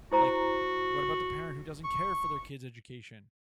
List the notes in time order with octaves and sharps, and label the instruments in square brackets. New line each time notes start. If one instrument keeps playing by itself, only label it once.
[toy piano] E4 C5 A#5 [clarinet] F#4
[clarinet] C#6